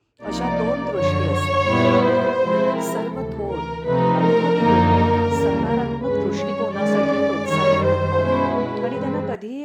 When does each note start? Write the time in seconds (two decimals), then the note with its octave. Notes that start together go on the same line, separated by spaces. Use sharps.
0.23 C2 C3 F3 A#3 D#4 D5
0.95 F#2 D3 F3 C#5
1.32 C#5
1.67 A#2 G3 B3 E4
2.04 C5
2.40 C3 F3 G#3 C4 E4
2.76 A#4
3.12 D2 C3 E3 A4
3.49 A#4
3.85 C3 F3 A3 C4 D#4 B4
4.21 A#4
4.57 F#2 D3 F3 A#3 D#4
4.93 A#4
5.29 D2 C#3 E3 G3 A#3
5.66 A#4
6.01 G2 E3 G#3 C#4 B4
6.37 C#5
6.74 F#2 D#3 G#3 C#4 D5
7.46 F#2 D#3 G3 C#5
7.83 C5
8.18 B2 G#3 C#4 E4
8.55 B4
8.91 G2 E3 G#3 C4